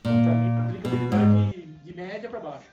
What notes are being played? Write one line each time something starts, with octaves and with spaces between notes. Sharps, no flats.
A#2
B2
G#2